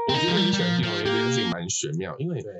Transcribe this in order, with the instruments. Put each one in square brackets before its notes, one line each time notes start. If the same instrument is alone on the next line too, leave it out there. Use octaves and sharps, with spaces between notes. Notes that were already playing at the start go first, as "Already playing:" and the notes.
Already playing: [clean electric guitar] A#4
[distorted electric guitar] C4
D#4
F3
G3
G3
F3
F3
[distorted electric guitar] A#3 [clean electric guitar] G4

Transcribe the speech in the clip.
我觉得你喜欢金融业这件事情蛮玄妙，因为